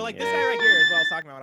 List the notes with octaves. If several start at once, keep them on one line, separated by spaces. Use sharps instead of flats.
A#4
A6